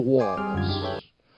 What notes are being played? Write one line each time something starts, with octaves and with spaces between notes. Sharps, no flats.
D#5 G5 G#5 C6 D6
G3 C4 G#4 F6
F#2 D3 F#3 F4 G#6
D4 D#4 G4 G#4
A4 B4 C#5 E5 G5